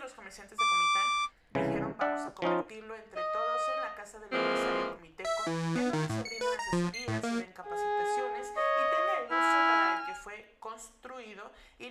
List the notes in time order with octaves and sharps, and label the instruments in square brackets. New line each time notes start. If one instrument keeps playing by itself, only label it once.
[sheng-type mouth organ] D6
[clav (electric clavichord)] C2 C#3 E3
D4 D5 E5 F#5
F3 C#4 D#4 F4
[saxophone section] D#5
E3 F3 G#3 A#3 C4
[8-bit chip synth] E5
E3
B3
D#3
A2
C#7
B4
A#5
F3
C7
A2
A#3
[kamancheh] G#4
[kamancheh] C#5 [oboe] D#5
[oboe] E4 [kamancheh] G#5 F6